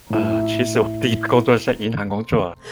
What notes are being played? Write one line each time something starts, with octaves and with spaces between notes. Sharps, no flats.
A2 E4